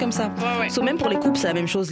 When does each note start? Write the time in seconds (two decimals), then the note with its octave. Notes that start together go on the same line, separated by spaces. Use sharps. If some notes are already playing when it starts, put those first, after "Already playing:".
Already playing: F#2 D3
0.15 F#2
0.37 F#2
0.59 B3
0.81 B3 C4
1.03 G3 C#4
1.15 D4
1.25 B2 C#4
1.48 F#3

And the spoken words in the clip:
comme ça. Ouais, ouais. So, même pour les couples, c'est la même chose.